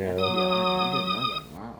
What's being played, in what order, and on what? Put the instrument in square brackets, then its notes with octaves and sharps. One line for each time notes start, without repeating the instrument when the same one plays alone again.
[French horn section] F#3 [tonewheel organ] D#6